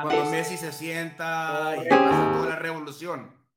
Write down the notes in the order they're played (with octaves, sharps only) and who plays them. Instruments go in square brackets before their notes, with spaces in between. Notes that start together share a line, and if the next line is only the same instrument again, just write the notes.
[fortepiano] A4 F#5
[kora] C4 G4 G#4 [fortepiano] C#4 G#5
[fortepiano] D#2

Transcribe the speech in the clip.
Cuando Messi, se sienta y pasa toda la revolución.